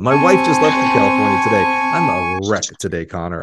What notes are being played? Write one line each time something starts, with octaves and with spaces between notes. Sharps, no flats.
C4 G#5 A5 C#6